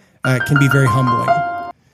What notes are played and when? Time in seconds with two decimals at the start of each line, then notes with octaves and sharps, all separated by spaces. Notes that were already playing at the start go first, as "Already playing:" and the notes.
0.25 F6
0.40 G6
0.56 F6
0.71 F6
0.86 C6
1.07 C6
1.28 F5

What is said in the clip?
uh, can be very humbling.